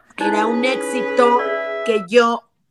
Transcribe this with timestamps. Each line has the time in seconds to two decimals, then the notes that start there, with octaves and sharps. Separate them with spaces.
0.20 C#4 D#4 E4 G#4 B4 C5
1.39 D5 E5